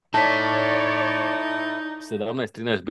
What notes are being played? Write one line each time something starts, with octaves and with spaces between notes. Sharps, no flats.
D#4 E4 A4 C#5 D5 A5 B6